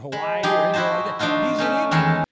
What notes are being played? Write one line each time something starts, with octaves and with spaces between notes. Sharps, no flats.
G#3 B5
F3 D#4 G4 G#4
E4 F#4 C5 D#5 A5
F3 D4 D#4 F4 F#4
A3 C#4 D#4
E2 D#3 G#3 A4 A#4 G#5